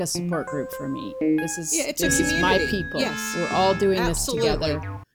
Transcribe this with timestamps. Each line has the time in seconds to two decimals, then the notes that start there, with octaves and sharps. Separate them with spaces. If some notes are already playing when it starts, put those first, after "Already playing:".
0.15 F3
0.33 F#5
0.47 C5
0.73 C5
1.21 D#3
1.38 G#5
2.03 F1 D#2 C#3 B3 C#4 A4 G#5 G#6
3.00 A3 F4 A4
3.51 D#1
4.04 D1
4.37 C3
4.50 D#1
4.67 F2
4.83 G2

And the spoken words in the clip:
a support group for me this is yeah, it's this a community. is my people yes we're all doing Absolutely. this together